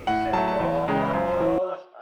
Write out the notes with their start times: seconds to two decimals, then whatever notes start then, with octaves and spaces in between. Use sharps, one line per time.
0.07 A2 F#5
0.33 F#3 A3 A5
0.48 A5
0.60 E2
0.88 C#3 G#3
1.13 F#2
1.40 E3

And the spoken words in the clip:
He snapped all